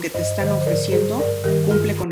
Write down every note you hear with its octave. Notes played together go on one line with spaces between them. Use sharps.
G2 C5 D#5
D3 F3 C5 D#5
C5
G#2 A#4 D5
G3 G#4 C5
G2 A#4 D5
D#3 G3 G4 A#4
G2 F4 G#4